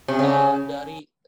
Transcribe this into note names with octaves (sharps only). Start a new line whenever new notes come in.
C3
C#3